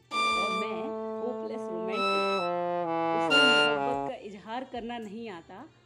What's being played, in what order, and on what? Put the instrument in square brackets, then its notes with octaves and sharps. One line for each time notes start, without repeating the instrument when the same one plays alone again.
[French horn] A3 [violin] D6
[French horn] A3
[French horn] G3 [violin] E6
[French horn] F3
E3
[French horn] D3 [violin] F6
[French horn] C#3